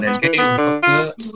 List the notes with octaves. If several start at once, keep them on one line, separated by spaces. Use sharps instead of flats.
B3
E3
B3
D3
F4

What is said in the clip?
dan Kay untuk ke